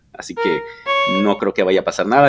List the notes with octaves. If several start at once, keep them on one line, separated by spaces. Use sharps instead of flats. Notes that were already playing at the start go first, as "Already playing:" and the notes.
A#4
C#5